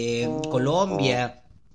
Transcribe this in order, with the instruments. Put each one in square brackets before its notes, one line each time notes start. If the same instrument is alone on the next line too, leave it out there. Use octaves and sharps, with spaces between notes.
[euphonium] D#3
G2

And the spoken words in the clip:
Colombia,